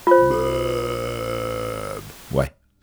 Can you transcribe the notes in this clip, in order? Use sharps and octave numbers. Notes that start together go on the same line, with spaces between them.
F4 C5